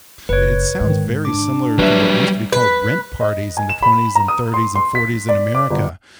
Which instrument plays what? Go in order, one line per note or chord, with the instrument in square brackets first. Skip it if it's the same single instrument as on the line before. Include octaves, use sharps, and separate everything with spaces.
[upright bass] F#1 [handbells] B4 C#5
[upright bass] G#2 D3 [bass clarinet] D#3
[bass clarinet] D4 [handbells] D6
[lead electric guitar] F#3 G3 [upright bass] A#3 [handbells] B4 E5
[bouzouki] B4
[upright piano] D#5
G#5
E7
B5
A#5
D#6
C6
C6
B6
D5
D6
G1